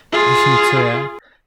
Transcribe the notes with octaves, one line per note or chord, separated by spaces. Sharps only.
F4 G#4